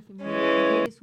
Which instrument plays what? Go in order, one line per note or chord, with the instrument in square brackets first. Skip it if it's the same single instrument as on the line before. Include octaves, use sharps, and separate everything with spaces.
[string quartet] E3 G#3 C#4